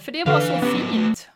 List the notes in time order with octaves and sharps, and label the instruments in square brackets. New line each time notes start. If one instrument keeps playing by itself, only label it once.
[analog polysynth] D3 F5 [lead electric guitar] E3 B4
[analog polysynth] B3 [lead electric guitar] C#4 G4
[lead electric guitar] F#3 C4
A3 F#4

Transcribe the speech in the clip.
För det var så fint!